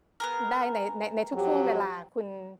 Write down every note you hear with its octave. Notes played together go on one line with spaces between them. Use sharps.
B3 G#4 A#4
F2 F#3 G4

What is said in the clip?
ได้ในในในทุกช่วงเวลาคุณ